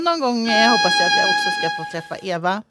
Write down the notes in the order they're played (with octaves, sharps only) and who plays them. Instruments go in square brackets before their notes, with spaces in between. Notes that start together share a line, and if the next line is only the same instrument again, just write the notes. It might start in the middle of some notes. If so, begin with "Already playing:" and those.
[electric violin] G#5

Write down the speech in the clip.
någon gång eh, hoppas jag att jag också ska få träffa Eva